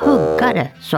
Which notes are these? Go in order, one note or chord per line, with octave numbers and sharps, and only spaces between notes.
D#2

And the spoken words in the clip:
huggare, så